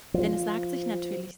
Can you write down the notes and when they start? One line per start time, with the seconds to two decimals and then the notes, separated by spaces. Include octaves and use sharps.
0.14 F3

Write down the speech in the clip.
Denn es sagt sich natürlich